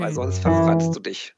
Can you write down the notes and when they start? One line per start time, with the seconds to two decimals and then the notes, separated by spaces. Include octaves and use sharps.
0.16 F#2
0.46 F#2 E3